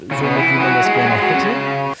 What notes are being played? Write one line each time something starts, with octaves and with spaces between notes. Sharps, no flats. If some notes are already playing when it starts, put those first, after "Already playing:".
C#3 C#4
B2 B3
E3 E4
F#3 F#4
G#3 G#4
F#3 F#4
G#3 G#4
F#3 F#4
C#3 C#4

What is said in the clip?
so mit, wie man das gerne hätte.